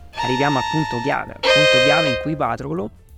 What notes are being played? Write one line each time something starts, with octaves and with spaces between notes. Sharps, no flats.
A5 A#5
C5 D#5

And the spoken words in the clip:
Arriviamo al punto chiave, al punto chiave in cui Patroclo